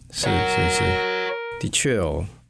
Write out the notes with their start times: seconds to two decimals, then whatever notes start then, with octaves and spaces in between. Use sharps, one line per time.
0.24 A#4 C#5 F#5